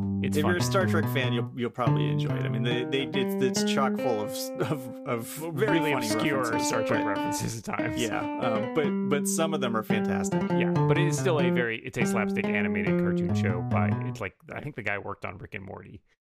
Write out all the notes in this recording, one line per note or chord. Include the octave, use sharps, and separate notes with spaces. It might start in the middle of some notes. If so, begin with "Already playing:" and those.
Already playing: G2
B2
G#2
B2
B2
D3
C3
D#3
G3
G#3
C4
D4
D#4
D4
C4
D4
D4
D#4
D#4
D4
C4
G#3
B3
G3
G3
F3
G3
F3
D3
D3
C3
F3
G3
G#3
F3
G#2
B2
G#2
B2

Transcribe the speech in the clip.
It's if funny. you're a Star Trek fan, you'll you'll probably enjoy it. I mean, they they it's it's chock full of of of very really funny obscure Star Trek but- references at times. Yeah, um, but but some of them are fantastic. Yeah, but it is still a very it's a slapstick animated cartoon show by it's like I think the guy worked on Rick and Morty.